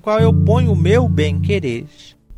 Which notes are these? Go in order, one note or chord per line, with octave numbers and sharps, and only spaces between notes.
F#2 D3 F3